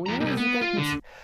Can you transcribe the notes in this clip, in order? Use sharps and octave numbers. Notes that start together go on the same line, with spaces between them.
F2 A#5
C2 A#2
B3
F4
D3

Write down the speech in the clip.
у него возникает мысль,